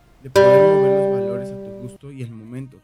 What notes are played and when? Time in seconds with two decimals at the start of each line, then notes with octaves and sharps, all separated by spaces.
0.36 G3